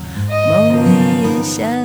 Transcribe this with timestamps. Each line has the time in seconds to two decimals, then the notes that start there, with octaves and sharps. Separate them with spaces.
0.28 D#5
0.69 C#3 F3 A#3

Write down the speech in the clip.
梦里也想